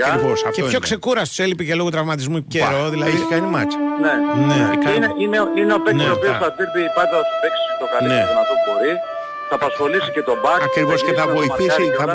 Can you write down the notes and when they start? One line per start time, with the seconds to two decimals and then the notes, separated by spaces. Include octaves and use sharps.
0.13 A4
2.92 E4
3.53 D4
5.37 E4
5.99 C5
6.30 E5
6.61 E5
7.84 E5
9.07 D5
10.31 C5
11.55 C5